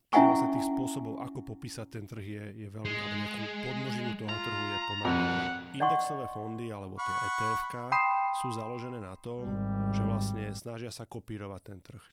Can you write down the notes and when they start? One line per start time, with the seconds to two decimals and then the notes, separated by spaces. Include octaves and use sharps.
0.13 C#4 E4 E5 F#5 G#5 C#6
2.85 G#3
4.29 F4 A#5
5.05 F2 A#4 C#5 F#5
5.80 D5 D#5 F#5 C6 C#6
6.99 F#5 B5 C#6
7.92 G5 B5 C6 D#6 C7 E7
9.40 G#1 G3